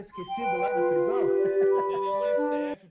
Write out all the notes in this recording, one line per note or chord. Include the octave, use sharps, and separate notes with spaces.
C6
G5
B4
B4
F4
F4
G4
B4
D5
G4
B5
B5
D5
B4
D4
D5